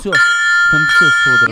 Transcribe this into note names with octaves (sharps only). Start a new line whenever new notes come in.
F6 A6
F6 A6